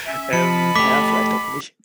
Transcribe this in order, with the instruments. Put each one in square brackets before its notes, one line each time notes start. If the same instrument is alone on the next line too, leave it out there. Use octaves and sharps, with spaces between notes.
[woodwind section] C#4 E5
[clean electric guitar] F3 [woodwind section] D#5 A5 B5 [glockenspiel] C#7
[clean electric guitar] A3 G4 [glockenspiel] D6 B6